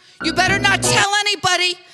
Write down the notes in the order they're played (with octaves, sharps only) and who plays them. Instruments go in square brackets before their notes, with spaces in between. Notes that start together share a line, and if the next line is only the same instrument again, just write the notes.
[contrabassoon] B1 [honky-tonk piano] F6 F#6
[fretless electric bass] A#2 F#3 C4 [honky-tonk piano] E4
[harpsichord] B2 B3 A5 [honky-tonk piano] F#5 A#5